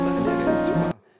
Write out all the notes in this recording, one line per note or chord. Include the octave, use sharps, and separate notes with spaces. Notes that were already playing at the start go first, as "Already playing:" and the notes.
Already playing: F3 C#4
A#2
F4
A#2 D#4
F3